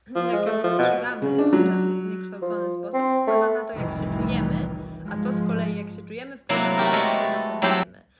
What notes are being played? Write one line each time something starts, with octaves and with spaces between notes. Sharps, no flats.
F3
G#3
A3
F3
B2
C#3
D4
F#3
F3
C4
A3
F1 C2 A2 D#3 E3
G#2 F3 G#3
C3 F#3 A#3 E4 A5
A3 F#4 G4 A#4
G#3 A3 B3 A4
F#3 C4 E4 G4 A4 C5